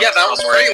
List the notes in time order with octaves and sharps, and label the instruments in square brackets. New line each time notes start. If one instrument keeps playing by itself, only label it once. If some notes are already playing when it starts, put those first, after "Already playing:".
Already playing: [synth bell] D5
D5
D5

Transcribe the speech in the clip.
Yeah, that was Fraley.